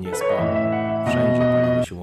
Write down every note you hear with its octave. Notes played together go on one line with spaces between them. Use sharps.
A4
B4
C#5
D#5
A2 E3 E5
E5
F#5
E5
B2 D#5
D#5
D#5